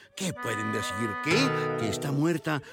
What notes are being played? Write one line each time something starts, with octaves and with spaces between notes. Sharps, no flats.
B3
B2 D#3 A4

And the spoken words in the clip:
¿qué pueden decir? ¿Qué? Que está muerta